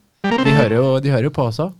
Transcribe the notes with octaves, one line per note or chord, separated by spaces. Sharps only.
G3
A#3
C4
A3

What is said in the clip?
de hører, jo, de hører jo på også.